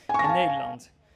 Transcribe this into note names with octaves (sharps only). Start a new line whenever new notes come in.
F5 G#5 A5 C#6 A#6